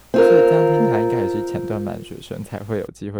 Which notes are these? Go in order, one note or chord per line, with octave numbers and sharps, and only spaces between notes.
C4 F4 A#4